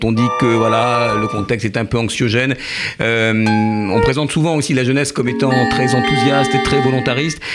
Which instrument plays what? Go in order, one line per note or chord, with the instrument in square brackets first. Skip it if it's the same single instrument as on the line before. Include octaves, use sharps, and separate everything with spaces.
[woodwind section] B2 A5 A#5 D6
[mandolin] G#5 G6
[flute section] A#4
[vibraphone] A#3 C#4 G#4
[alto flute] G5 [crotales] D6 A6 A#6
[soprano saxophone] G4 [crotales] C7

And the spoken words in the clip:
on dit que voilà le contexte est un peu anxiogène? On présente souvent aussi la jeunesse comme étant très enthousiaste et très volontariste.